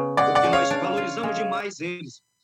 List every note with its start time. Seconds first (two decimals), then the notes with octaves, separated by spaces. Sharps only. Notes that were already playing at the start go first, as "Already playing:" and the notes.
Already playing: C#3 B3
0.17 G#3 D5 F#5
0.35 D5 F#5
0.44 C#3
0.53 C#5 F5
0.70 D4
0.97 F4
1.23 G#3